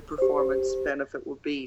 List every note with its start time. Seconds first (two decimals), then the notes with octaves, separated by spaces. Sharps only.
0.18 G4 C5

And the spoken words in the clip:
performance benefit would be.